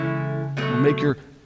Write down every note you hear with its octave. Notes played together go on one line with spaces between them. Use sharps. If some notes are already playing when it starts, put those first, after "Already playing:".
Already playing: C#3 E3 G#3 C#4 E4 A4
B2 F#3 A3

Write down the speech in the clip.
I will make your